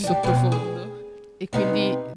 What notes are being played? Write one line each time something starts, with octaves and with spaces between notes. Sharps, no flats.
D4 G4
B2 B3 C4
G#4
C3 B3 D#4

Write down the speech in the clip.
sottofondo. E quindi